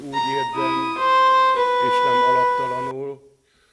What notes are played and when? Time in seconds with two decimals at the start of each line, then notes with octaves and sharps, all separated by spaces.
0.13 A#5
0.54 E4 D#6
0.98 C5
1.56 B4